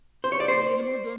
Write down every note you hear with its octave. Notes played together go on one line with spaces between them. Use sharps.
C5
C#5
D5
C5